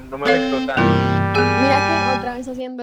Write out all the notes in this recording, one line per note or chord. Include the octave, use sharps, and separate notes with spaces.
C4 A4 C#5 F5
G2 C3 E3 G3 A#3 B3 F4
B3 G#4 G#5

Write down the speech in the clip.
no me afectó tanto. Mira que otra vez haciendo